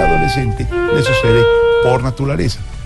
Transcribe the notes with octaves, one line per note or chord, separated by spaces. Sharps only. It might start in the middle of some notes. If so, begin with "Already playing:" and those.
Already playing: G4
F4
A#4
C5
A#4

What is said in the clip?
adolescente le sucede por naturaleza.